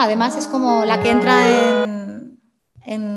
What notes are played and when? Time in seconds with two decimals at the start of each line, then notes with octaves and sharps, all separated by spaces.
0.15 F#3
0.24 G#3 D#4
0.40 D4
0.45 D#4
0.65 G#4
0.87 F#3
1.03 G#3
1.19 F#3
1.35 F#3
1.43 A#4
1.51 G#3 B4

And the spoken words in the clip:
Además es como la que entra en,